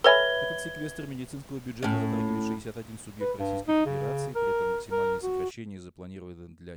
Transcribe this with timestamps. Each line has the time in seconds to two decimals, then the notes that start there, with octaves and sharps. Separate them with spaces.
0.04 A4 B4 C#5 E5 G#5 B5 G#6 G7
1.83 A2 C#4
3.21 B4
3.38 G2
3.68 D#4
3.86 C#3
4.35 A#4
4.91 A#4
5.23 F#4